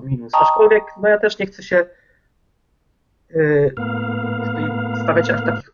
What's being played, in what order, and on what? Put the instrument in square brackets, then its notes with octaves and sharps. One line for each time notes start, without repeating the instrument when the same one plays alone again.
[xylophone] D#5 G5 A5 A#5 C#6 D#6
[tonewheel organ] A2 A#3 B3 F5